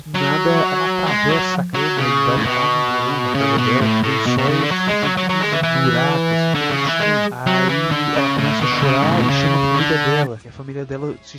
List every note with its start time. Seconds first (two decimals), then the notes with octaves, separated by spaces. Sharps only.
0.15 F#3
1.06 G#3
1.29 F#3
1.75 F#3
1.98 C#3
2.37 A2
2.43 B2
3.34 C#3
3.58 B2
3.81 A2
4.03 A2
4.26 B2
4.38 B2
4.49 C#3
4.60 D3
4.72 F#3
4.87 G#3
5.02 F#3
5.17 F#3
5.29 F#3
5.40 G#3
5.52 E3
5.63 E3
6.55 D3
6.70 C#3
6.85 E3
7.00 G#3
7.47 F#3
7.69 E3
7.92 D3
8.15 C#3
8.38 A2
8.61 B2
8.72 D3
8.83 C#3
9.02 G#2
9.11 A2
9.20 B2
9.29 C#3
9.75 D3